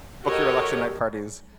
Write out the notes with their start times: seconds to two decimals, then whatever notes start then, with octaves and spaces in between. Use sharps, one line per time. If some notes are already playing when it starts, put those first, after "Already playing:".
0.23 F#4 G4 A4 A#4 C#5 D#5